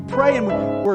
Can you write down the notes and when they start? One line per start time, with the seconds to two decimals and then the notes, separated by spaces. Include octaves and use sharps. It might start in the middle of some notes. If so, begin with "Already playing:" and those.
Already playing: F#2 C#3 G#3
0.12 B4
0.30 D5
0.49 G#2 G#3 C#4 E5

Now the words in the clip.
pray and we, we're